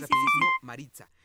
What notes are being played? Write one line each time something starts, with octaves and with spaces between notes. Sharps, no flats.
C6
D6
C6